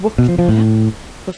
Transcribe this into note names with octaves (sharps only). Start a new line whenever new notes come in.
B2
F3
F3
A2